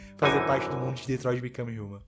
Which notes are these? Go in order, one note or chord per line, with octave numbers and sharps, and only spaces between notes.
G#1 F#2 D3 E3 D#4 G#5